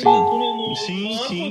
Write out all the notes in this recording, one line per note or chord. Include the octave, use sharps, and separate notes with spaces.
G#4 F#5 G#5 A5